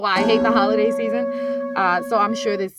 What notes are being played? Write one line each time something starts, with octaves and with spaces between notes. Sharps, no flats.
F#3 A#3 B3 C#5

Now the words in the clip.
why I hate the holiday season. Uh, so I'm sure this